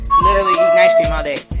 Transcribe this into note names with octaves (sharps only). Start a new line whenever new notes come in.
C#6
C6
D5
D6
E5